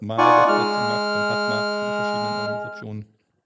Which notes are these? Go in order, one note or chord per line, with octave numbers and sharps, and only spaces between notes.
D#4 F4 D5 F#5 G#5 C#6
G#3 F6